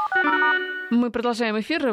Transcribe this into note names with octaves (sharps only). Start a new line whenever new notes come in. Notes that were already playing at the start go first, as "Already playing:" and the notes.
F#4
D4
F#4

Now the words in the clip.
Мы продолжаем эфир.